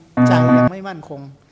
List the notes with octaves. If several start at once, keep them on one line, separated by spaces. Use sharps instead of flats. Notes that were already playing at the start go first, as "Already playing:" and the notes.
B2
B2